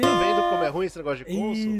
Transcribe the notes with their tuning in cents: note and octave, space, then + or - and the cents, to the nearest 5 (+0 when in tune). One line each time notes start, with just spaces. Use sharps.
F4 +0 D#5 -45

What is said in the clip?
ve- tá vendo como é ruim esse negócio de cônsul?